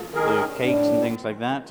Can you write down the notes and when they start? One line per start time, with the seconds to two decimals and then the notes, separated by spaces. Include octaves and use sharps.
0.14 D#3 G#4 A#4
0.65 A2 D4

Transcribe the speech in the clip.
the cakes and things like that?